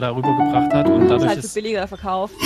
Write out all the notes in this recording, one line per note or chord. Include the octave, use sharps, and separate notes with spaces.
D4 A5
D3 F#5
D4 F#5
D4 E5
F#2 E4
F#2 F#4
E4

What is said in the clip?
darüber gebracht hat. Und, Und, hat dadurch halt ist billiger verkauft.